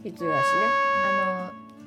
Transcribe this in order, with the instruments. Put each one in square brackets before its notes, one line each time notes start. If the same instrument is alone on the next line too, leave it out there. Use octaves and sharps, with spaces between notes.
[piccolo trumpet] C#5